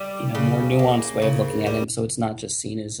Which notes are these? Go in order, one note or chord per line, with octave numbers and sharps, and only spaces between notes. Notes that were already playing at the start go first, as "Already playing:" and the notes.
Already playing: G3
C#3
A#3
C#3
G3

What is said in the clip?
you know more nuanced way of looking at him, so it's not just seen as